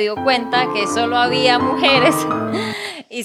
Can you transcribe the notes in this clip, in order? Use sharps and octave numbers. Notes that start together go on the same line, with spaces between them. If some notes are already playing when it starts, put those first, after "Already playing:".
F2 G5
D3 F3 D6
C6
D6
G2
D3 F3
F2 C6
D#6
D#3 D6
A2 D#6